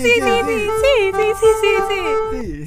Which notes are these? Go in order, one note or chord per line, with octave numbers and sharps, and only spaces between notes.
G4
A4
G4
A4
A4
G4
A4